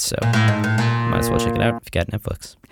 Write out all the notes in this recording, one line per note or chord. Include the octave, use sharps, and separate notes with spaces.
A#2
A2
G#2
A2
A#2